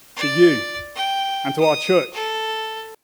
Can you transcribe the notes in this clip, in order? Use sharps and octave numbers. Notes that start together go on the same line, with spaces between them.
D5
G5
D#6
A4